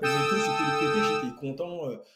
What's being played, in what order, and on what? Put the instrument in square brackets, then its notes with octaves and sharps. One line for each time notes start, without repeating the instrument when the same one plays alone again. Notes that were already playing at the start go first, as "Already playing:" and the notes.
[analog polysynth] A4 G5 D#6 E6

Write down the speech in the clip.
Mais tout, c'était le côté, j'étais content, euh,